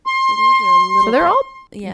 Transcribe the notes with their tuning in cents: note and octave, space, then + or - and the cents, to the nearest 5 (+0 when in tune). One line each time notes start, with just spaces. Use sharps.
C6 +25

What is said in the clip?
So those are a little. So they're bit- all yeah.